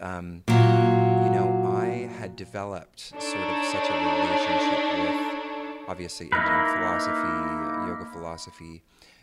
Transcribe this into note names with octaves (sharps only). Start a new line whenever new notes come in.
A#2 F#3
D4 D#4 A4 C#5
A#3 D#4 E4 A#4 B4